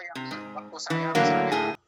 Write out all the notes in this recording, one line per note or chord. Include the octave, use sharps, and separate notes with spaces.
C3
G#2
E3
A2 D3 F#3 A#3
A2 G#4